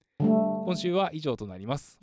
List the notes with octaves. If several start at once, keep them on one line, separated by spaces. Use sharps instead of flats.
D3 G3 A3